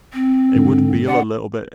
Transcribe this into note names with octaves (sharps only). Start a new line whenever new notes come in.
C4
G#2 D3
D4 D5 F#5